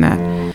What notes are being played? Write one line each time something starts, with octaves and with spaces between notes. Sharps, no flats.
F2